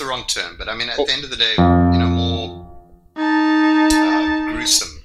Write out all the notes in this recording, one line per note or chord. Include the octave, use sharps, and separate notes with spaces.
F2
D#4 A5